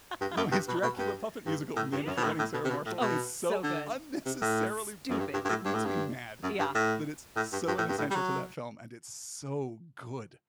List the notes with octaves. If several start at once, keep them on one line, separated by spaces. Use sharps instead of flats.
G2
F#2
G2
B2
B2
G2
G2
A2
G2
F#2
B2
A2
A2
B2
C3
B2
A2
B2
D3
C3
A2
F#2
G2
G2
G2
A2
G2
A2
G2
F#2
G2
A2
A2
G2
G2
A2
G2
A2
G3
F#3